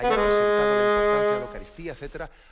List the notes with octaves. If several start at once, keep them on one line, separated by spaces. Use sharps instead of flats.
B3
A3
G#3